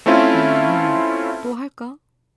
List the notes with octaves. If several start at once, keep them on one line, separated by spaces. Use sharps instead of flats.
A3 C4 C#4 E4 F4